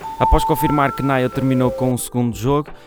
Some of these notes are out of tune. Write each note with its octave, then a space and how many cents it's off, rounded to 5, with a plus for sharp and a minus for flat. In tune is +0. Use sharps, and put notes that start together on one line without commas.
A5 +15
E6 +35
C5 +30